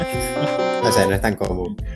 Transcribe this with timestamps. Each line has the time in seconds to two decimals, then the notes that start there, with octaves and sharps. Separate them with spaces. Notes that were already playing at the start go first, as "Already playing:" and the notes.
Already playing: C4
0.12 B2
0.36 D4
0.58 F#3 C4
0.82 B2 B3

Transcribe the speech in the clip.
O sea, no es tan común.